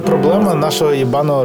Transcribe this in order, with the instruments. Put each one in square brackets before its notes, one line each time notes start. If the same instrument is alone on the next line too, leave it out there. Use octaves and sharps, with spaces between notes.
[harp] F3 G3 D4 F#4 A4 A#4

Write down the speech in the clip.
проблема нашого їбаного